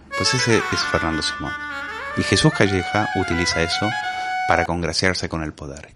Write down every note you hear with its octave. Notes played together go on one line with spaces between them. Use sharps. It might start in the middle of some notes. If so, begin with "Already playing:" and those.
C#5
A4
B4
A4
F#4
F4
D4
D4
D4
D4
D4
D4
C#4
D4
G#4
A4
C#5
D5
F5
F#5
F#5
F#5
G#5
F#5
F5
B4
F5
F#5
F#5
G#5
F#5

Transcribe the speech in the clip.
Pues ese es Fernando Simón. Y Jesús Calleja utiliza eso para congraciarse con el poder.